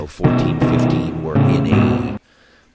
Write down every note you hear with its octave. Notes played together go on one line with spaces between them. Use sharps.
B2 D#3
B2 D#3
A2 C#3
G#2 B2